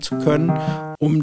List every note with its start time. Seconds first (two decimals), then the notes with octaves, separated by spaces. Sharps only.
0.11 C3
0.30 C3
0.48 D#3
0.67 D#3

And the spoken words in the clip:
zu können? Um